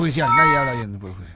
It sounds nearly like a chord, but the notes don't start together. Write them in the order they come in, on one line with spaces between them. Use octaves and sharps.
A#5 E6 C#7 A#6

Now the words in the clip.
Judicial. Nadie habla bien del Poder Judicial.